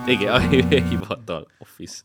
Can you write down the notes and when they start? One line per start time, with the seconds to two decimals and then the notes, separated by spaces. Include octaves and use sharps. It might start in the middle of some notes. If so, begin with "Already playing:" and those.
Already playing: B2
0.38 F2 A#2 F3 B3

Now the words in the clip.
Tehát Igen, a hivatal, office.